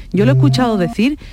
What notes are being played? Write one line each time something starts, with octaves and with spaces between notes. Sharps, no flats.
C3
A#3